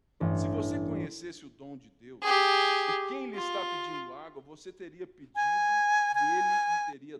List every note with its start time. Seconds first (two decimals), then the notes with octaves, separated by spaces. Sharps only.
0.20 A1 G2
2.23 G4 G#4
3.35 F4
5.36 G#5
6.15 G#5